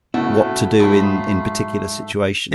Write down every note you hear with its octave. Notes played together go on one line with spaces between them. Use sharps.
A2 C#3 A3 E4 F#4
G#2 F#3 A3 F5 B5 D#6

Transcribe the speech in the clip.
what to do in in particular situations.